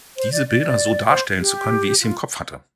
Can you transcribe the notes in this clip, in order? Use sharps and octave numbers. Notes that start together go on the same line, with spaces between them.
C5
D5
D5
C5
G4
F4